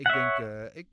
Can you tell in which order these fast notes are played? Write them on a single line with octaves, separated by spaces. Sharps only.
F#5 E5 C#5